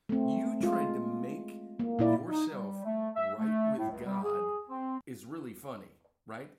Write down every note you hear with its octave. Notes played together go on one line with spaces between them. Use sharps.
A3 C4
G#3 F4
A#3
A#2 E4 D5
D#4
G3
A3
E5
A3
A2
C#2
G3
G#4
C4